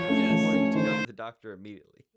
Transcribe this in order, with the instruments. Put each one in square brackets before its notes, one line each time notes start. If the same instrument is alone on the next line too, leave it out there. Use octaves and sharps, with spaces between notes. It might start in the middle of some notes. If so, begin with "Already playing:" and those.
Already playing: [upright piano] F3 [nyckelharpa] C#5
[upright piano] A3 C#4
F3
A3 C#4
[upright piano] D#3 [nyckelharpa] C5